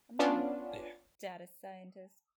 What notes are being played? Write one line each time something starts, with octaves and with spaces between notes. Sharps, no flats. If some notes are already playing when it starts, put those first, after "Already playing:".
B3 C#4 D4 F4